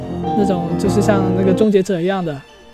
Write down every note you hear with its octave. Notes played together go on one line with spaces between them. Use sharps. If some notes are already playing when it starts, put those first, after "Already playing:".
Already playing: F1 D#5
F2
D#3 G5
F1
D#3
F2
A#1
D#3
D#3
D#3
C4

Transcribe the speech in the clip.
那种，就是像那个终结者一样的。